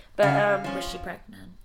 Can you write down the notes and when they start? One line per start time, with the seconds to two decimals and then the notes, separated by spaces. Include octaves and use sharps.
0.23 C#3 F5
0.64 F3 C#4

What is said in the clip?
but um, Was she pregnant?